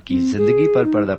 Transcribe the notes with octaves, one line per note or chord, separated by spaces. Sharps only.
C4
G#4
D#4